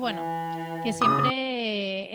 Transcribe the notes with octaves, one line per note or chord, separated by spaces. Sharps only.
E3
C#3 D#6